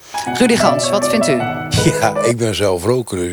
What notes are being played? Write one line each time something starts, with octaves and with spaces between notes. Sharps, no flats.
G#5
B2 F#5
E5
B2 D5
C#5
B2 D5
E5
G#1 F#5
G#3 B4
D5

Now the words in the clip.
Rudy Gans, wat vindt u? Ja, ik ben zelf roker.